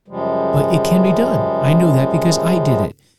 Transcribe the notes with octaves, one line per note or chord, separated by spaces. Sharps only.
F#2 C#3 F3 G3 G#3